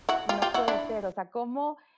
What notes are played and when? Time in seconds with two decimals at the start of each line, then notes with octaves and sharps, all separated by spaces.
0.09 E4 F#4
0.29 F4 G4
0.42 F4 G4
0.54 E4 F#4
0.68 D4 E4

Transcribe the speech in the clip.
no puede ser, o sea, ¿cómo